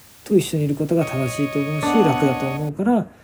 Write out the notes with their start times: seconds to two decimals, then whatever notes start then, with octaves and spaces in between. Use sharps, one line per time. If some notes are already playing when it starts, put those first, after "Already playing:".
1.01 C#5 D#5
1.82 B3 D4 F#5